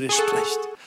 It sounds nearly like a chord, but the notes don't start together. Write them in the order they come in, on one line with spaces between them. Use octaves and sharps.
G#4 C#6 F#5 A4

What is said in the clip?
dir spricht.